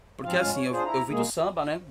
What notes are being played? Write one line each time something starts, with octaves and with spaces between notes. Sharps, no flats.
G#2 F3 C4 F4 F5
E2 A2 G#3 C#4 F4 F5
C#5
D4 F4 G#4 C5
E4 A#5
B2 G#3 A#3 G#4